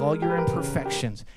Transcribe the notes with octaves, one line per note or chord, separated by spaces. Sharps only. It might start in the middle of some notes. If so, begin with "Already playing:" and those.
Already playing: G#3 A#4
G4
B4
A#4
C#3
G4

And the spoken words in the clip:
all your imperfections